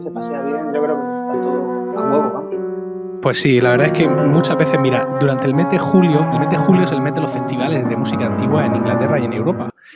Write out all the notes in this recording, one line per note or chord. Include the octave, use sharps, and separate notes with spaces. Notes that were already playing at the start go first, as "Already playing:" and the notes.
Already playing: F3
A#3
B3
F#3
G3 A3
F#3
F#3 B3
F3 A#3
D#3
D3 C4
D3
B3
C#3 C4
C#3 C#4
E3
D#3
D3
C3
B2
A#2
D#4
A#2 D4
A2 C#4
G2
G#2
A2
A#2 C#4
B2
D4
A#2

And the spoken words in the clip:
se pasea bien, yo creo que está todo a huevo, vamos. Pues sí, la verdad es que muchas veces, mira, durante el mes de julio, el mes de julio es el mes de los festivales de música antigua en Inglaterra y en Europa.